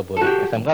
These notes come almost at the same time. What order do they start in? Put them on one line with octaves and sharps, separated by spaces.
A4 F#4 G4